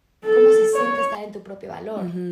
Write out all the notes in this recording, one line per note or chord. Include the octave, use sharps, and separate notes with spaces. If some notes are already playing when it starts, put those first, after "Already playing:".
A4
C#5